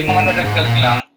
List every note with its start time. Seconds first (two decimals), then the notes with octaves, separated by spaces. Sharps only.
0.08 G#2
0.27 A#2
0.45 G#2
0.64 A#2
0.82 B2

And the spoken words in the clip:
May mga nadagdag lang,